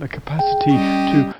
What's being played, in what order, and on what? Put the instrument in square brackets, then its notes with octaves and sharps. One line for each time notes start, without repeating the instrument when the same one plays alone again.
[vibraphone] G#4 [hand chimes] G5
[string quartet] G3 G4 D#5 [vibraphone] C#4